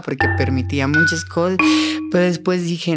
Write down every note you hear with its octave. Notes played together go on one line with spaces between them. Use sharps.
F#2
F#6
D#4